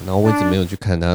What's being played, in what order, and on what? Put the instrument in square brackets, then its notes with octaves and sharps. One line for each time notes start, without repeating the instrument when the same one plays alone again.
[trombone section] D4